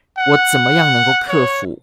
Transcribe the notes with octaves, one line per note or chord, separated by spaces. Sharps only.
F#5
C#5